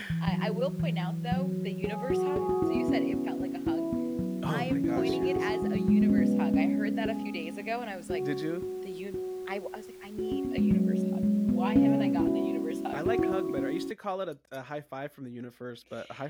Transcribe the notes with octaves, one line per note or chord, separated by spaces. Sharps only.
E3
F#3
E3
F#3
G#4
F#4
G#4
F#4
E4
B3
C#4
B3
C#4
E4
B3
F#3
E3
C#4
E4
F#4
G#4
F#4
G#4
F#4
G#3
F#3
G#3
B3
C#4
B3
C#4
G#4
F#4
F#4
F#4
F#4
C#4
B3
G#3
F#3
G#3
B3
C#4
E4
F#4
G#4
F#4
E4
E4
C#4